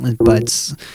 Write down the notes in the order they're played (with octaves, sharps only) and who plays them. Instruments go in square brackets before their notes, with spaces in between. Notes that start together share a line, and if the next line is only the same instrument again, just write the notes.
[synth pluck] A#2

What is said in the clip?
but